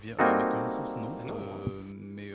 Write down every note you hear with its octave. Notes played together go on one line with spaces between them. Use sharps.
G3 A#3 C4 D#4 F#4 A4